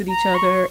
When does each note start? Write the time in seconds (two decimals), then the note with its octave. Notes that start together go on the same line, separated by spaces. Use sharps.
0.09 A#5
0.34 C#6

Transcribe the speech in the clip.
at each other